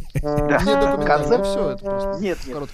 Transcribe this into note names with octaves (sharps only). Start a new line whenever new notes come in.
D3
C#4
D3
G3
G3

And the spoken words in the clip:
Да. Не документальные, Концеп- все это просто Нет, нет.